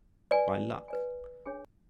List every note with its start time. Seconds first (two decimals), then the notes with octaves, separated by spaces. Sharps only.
0.31 B4 D5 G#5
0.88 B4 D5 G#5
1.46 D4 G#4 C#5 G#5